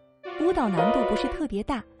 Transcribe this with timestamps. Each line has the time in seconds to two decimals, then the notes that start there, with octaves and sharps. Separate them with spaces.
0.23 F4 F#4 D5
0.77 A#4 B4 C#5 D#5 F5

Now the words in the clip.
舞蹈难度不是特别大，